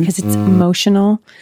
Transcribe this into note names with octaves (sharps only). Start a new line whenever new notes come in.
G#2